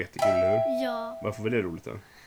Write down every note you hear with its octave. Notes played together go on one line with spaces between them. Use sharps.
E5 G5